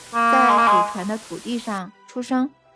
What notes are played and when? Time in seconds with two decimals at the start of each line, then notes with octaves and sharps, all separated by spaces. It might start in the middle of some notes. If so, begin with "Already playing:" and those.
0.15 A#3
0.50 G#3
0.58 A#3
0.67 G#3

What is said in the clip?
在祖传的土地上出生。